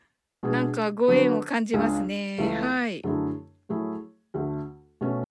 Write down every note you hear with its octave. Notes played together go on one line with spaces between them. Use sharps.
B2 G#3 D4 G#4
D3 F#3 B3
C#2 C#3 G#3 D4 G#4
C#2 C#3 E3 A3
F#2 D3 A3 E4 G#4
A2 F#3 A3 E4 G#4
D2 D3 A3
B2 A3 C#4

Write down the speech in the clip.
なんかご縁を感じますね。はい。